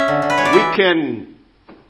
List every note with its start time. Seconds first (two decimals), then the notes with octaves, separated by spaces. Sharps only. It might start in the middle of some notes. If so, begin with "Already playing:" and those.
Already playing: C#4 E5
0.08 D3
0.22 D3
0.30 B4
0.38 G#3 C#5
0.45 D5
0.53 E3 E5